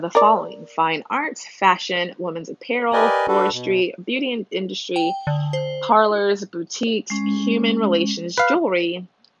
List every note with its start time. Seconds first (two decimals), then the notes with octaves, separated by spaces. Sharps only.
0.15 A#4 D5
2.93 G4 A#4 B4 D5 D#5 G#5
3.28 D4 F#4 A4 B4
3.53 B2
4.96 G5
5.27 D3
5.53 C5
7.10 G#3 C#4
8.38 B4 F5